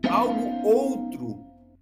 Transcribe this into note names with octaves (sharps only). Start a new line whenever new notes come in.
B3 C#4 D#4 C5 E5 F5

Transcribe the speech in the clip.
algo outro